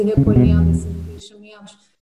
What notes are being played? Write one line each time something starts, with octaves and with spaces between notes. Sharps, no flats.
C#3
G#2
B2
E2